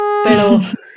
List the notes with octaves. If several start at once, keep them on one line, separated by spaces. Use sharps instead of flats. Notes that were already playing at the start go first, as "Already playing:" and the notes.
Already playing: G#4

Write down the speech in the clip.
pero